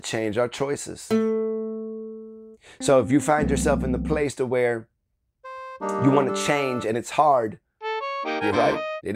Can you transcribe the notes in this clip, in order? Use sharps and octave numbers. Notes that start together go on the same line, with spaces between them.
A3
C4
C2 E3 F#3 A3 B3 C4
C5
G3 A#3 D4 D#4
D4 A4
A4
C#5
A#3 D#4 G4
A#4 G5 G#5
D3 A#3 C5
D#5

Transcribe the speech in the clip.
change our choices. So if you find yourself in the place to where you want to change and it's hard, you're right. It